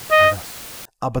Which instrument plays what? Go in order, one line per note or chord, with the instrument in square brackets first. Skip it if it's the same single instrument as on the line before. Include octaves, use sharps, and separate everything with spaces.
[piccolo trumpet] D#5